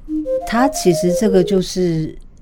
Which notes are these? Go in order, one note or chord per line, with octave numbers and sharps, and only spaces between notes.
D#4
C5
F5
D#5
F5
D#5
C5
A#4
G#4